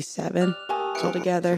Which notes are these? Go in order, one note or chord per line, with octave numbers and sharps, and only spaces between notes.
G3 D5 F6 F#6 F7
A3 A#3 G4 G#5 D#6
E3 E4 F#6 C#7 D7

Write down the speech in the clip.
seven something, altogether,